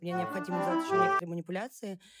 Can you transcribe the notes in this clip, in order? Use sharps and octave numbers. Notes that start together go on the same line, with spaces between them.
A2 F#4
D4
G3 C4 D4
E4
A2 G4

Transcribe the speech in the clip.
Мне необходимо делать еще некоторые манипуляции.